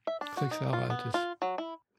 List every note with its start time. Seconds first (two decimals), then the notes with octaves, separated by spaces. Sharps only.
0.07 E5
0.21 D4
0.37 F#4
0.51 D#4
0.73 F4
0.90 B3
1.14 F4
1.42 F#3
1.58 E4